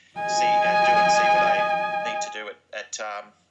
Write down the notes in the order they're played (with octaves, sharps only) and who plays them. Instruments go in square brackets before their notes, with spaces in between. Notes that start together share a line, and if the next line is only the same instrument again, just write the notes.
[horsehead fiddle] D#5 G#5